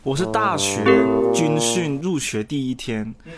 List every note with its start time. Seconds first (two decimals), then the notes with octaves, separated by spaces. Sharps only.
0.15 A2
0.50 G2
0.86 A2 C4 G4 A#4
1.20 A#2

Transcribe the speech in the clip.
我是大学。军训入学第一天，